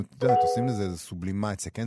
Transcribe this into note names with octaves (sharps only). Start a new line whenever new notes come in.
B4
F#5
G#4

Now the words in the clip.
את יודעת, עושים לזה איזו סובלימציה, כן?